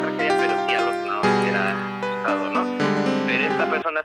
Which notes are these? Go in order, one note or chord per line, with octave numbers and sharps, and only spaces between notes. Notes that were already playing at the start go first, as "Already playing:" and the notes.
Already playing: C3 G3 D#4 F4
F4
G4
F4
G4
F4
G4
F4
B2 G3 G#4
B4
D4
B3
D3 G3 G#3
D4
C4
G#4
G4
F4